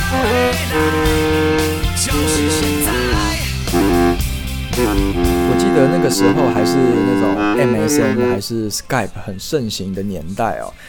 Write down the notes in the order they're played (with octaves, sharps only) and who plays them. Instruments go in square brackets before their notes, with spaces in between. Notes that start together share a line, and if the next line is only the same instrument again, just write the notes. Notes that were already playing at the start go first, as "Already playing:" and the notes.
[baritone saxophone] C4
G#3
B3
D#3
D#3
D3
D#3
D3
D#3
D3
G#2
B2
G#2
F2
G2
F2
B2
G#2
G2
F2
F2
G2
F2
F2
G2
G#2
B2
D#3
D3
C3
B2